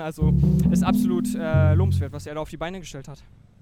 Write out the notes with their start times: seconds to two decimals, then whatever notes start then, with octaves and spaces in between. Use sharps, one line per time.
0.21 C#2 C#3 F3
0.43 D#3 F#3
0.65 F#3 A#3
0.87 G#3 B3
1.54 F#2 C#3